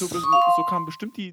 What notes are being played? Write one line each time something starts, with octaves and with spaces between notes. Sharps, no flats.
D#6
C#6
F5
C6